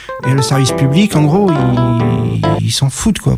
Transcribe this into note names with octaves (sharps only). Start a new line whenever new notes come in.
C5
A2 G3 B4
A4
G4
F2 E3 G3
G2 D3 F3
E4
C2 B2 G3 F4
E4
E2 D3 G3
D3 F3 E4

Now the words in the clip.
et le service public, en gros, ils s'en foutent quoi.